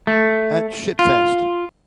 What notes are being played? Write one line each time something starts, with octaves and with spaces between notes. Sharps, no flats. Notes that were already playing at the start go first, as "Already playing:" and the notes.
A3
F4